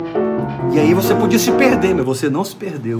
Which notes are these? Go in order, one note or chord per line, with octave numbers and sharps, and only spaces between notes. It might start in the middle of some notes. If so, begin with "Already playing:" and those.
Already playing: E3
A3 D4 F#4 A4
C#2
C3 F3
A2
F#3 A#3 D#4 G4
F3
A#3 D#4 F#4 A4
D#2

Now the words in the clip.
E aí você podia se perder, mas você não se perdeu.